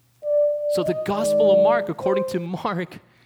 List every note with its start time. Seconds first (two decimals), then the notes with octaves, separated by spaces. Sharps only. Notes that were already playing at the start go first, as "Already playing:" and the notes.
0.23 D5
0.52 D5
0.82 D#5
1.12 G#2 D#3 G#3 D5
2.01 C5